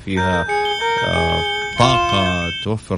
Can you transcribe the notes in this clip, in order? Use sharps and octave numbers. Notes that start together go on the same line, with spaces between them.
A#4 G6
G6
G#4 C#7
G7
A#4 G6
G6
G#4 C#7
G7
G7
G6
F4 C#7
E7
G7
G6
C#7